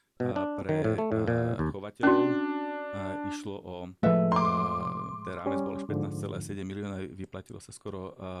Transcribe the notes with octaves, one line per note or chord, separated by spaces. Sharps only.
B2
D4
D#3
A2
A3
A2
A#2
D#2
C#4 D4 F#4
A2 F3 G#3 A3 A4 B4 E5
C6 D6
G3 C#4
G#2 D3 F3